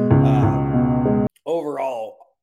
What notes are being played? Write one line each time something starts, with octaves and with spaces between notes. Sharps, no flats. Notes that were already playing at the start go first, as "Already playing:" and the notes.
Already playing: B2 G#3
C#2
C#2
B2
G#3